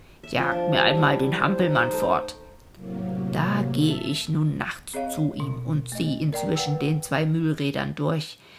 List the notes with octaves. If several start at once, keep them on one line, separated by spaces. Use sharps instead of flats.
E5
F3
D4
G3
E4
C5
D#4
C5
A3
A2 C3 F#3 A#3
A4 E5
C4 G#4 C#5 D#5 F5
B2
A3 D#5
A#4 D5 G5 A#5
B4 F#5 G5 E6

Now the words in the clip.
Jagt mir einmal den Hampelmann fort. Da gehe ich nun nachts zu ihm und zieh ihn zwischen den zwei Mühlrädern durch,